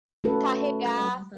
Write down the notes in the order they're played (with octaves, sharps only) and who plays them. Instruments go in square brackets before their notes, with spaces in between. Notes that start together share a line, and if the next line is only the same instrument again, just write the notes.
[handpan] A3 C#4 F#4 A4 B4